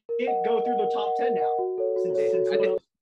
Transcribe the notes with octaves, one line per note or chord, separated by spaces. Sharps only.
A#4
D#5 F#5
A#4
D#5 F#5
A#4
D#5 F#5
A#4
D#5 F#5
F#4
A4 C#5
F#4
A4 C#5
F#4
A4 C#5